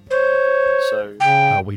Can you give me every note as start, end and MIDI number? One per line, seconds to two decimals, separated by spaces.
0.11 1.00 72
0.11 0.94 73
1.20 1.52 49
1.20 1.60 79